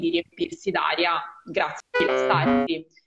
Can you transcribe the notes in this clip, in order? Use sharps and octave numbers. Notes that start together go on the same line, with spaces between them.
G#4 B4
C3 D5
C#3
C#3 B3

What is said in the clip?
di riempirsi d'aria grazie a rilassarsi.